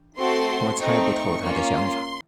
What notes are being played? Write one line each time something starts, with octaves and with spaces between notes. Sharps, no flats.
A3 C4 F#4 A4 C6
A3 C4 D#4 C#6
A#3 C#4 F4
C6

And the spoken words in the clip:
我猜不透他的想法，